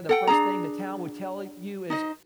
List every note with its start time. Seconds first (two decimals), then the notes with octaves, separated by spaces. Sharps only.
0.09 A4 F#5 G5
0.27 D4 D#4 G#4 A#5
1.90 D#4 C5 D#5